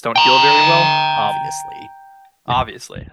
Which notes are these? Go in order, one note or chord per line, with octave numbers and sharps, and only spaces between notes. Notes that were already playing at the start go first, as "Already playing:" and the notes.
G5 A#5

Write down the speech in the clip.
don't heal very well. Um, Obviously, obviously,